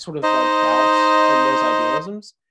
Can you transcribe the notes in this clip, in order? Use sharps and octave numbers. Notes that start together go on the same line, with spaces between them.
D#4 C5 D#5